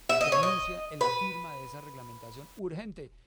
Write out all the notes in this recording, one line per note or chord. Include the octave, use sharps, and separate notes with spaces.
E5
D#5
C#5
D#5
B4